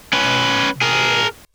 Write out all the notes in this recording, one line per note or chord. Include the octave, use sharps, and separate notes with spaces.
C#4 B4
G#4 A#4